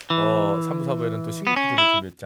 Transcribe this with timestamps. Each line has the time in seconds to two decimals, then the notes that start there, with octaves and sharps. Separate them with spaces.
0.10 E3
1.47 B3
1.56 C#4
1.78 E4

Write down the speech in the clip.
어, 3부 4부에는 또 신곡 퀴즈를 준비했지